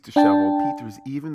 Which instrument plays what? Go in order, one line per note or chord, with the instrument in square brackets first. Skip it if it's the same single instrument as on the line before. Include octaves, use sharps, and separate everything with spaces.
[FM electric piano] D4 G5 A5